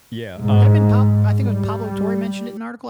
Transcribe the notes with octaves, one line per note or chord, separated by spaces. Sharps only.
G#2
G3